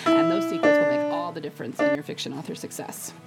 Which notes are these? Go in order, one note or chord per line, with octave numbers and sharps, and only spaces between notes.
E4
D4
D4